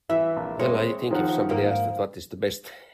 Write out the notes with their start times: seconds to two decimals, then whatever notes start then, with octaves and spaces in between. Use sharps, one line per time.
0.09 E3 E5
0.36 A#1
0.59 G#3 C4 C#5
1.11 D#3 F3 F#5
1.49 G#2 A#3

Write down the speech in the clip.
Well, I think if somebody asked that what is the best